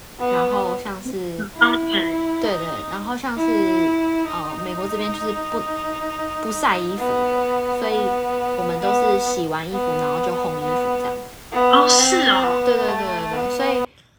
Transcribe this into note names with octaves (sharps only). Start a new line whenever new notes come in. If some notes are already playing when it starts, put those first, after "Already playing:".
B3
E4
D#4
E4
D#4
B3
B3
B3
B3
B3
B3
C4
B3
A3
B3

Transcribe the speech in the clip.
然后像是，对对，然后像是呃，美国这边就是不不晒衣服的，所以我们都是洗完衣服然后就烘衣服这样子。哦，是哦，对对对对对，所以